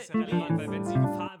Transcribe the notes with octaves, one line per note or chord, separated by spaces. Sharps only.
A3 F4
F3 D4
A2 E3
G3
F4
C3
D4